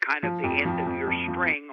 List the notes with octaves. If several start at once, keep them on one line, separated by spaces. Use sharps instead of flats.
F3
F2
F3
F2
F2
F3